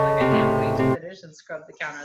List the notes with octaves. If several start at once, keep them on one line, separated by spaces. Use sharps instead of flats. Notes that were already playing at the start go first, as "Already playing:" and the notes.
Already playing: C#3 A4 D#5 A5 C#6
C3
A2
C3